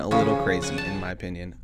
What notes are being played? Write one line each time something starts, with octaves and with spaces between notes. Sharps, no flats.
C#3 F3 C#4
F#5 G#5
A5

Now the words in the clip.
a little crazy, in my opinion.